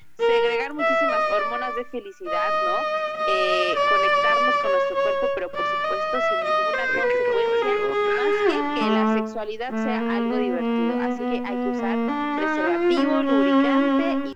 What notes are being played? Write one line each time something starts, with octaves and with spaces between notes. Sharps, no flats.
A#4
E5
D#5
D5
D#5
D#5
D5
C#5
C#5
D5
D#5
E5
D#5
C5
B4
A#4
G#4
G#4
D4
A3
A3
A#3
B3
A#3
B3
B3
B3
A#3
D4
D#4
F4
C#4
C#4